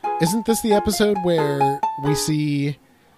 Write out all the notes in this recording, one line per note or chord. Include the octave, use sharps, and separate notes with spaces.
F4 G#4 B4 G#5
A5
G#5
F4 A4 G#5
F5
G#5
F4 G#4 B4 A5
G#5
A5
D4 G#4 B4